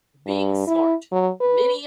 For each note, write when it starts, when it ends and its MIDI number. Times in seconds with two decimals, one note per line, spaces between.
0.27 0.66 43
0.67 0.94 64
1.12 1.30 54
1.41 1.73 71